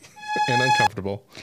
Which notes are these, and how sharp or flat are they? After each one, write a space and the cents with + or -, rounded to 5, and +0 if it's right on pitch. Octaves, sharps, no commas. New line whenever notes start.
G#5 +30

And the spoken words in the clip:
and uncomfortable.